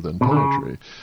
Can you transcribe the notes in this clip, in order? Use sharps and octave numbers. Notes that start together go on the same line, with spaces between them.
B2
C#3
D3
C#3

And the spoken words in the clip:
than poetry.